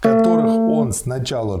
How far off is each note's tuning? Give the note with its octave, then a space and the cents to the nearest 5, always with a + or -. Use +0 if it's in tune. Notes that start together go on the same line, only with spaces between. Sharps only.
A3 +40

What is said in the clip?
которых он сначала